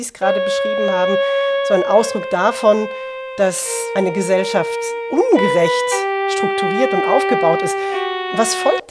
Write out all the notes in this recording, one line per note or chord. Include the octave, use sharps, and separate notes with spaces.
C#5
C5
A#4
B4
B4
G4
F#4